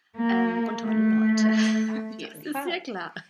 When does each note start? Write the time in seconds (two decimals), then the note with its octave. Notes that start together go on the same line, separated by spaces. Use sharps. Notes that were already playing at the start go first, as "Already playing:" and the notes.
0.16 A#3
0.87 A3